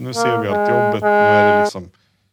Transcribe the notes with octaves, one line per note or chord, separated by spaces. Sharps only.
A#3
G#3
G#3